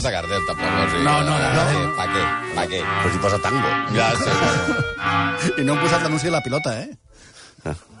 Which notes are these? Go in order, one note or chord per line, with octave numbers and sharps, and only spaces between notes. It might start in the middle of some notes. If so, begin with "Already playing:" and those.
G4
G2 F#3 B3 D4 G4
C#3 G3 B3 D4 A#4
G4
A#2 A#3 D4
F#4
G2 E3 G3 A#3 G4
G4
A#2 A#3 C#4
G4
B2 A#3 D4 A#4
G2 E3 A#3 C#4 B4
B2 A#3 D4
F#5